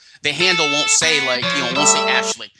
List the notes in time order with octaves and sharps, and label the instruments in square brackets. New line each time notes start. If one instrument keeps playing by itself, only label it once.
[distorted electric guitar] A4
B3
[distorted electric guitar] F3 [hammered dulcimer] C#5
[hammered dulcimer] G3 A3 [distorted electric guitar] E5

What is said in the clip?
the handle won't say like you know won't say Ashley.